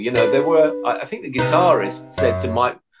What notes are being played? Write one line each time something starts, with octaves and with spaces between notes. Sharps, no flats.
D4 B4
C3 B3 D#4
F#2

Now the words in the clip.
You know, there were I think the guitarist said to Mike,